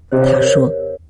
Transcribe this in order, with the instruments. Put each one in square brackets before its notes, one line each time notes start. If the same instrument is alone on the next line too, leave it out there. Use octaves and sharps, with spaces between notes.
[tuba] C3 [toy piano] C5 D#5
[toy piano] C#5 F5
A#4 C#5